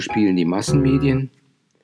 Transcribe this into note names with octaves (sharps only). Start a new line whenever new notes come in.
G#5 D7
D2